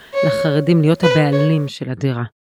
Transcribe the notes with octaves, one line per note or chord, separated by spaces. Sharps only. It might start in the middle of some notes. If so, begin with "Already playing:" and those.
C#5
B4
C#5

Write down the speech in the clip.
לחרדים להיות הבעלים של הדירה?